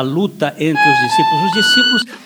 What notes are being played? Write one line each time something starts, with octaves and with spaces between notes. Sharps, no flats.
G#5
A5
F#6